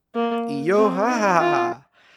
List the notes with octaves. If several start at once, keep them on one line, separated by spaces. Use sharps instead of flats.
A#3
C4
D#4
F4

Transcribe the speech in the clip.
Y yo, ja, ja,